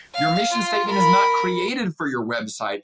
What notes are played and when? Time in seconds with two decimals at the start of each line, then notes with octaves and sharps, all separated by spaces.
0.14 F5
0.50 F4
0.87 A#4 B5